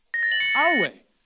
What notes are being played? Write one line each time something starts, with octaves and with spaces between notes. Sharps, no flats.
A#6
A6
F#7
C#7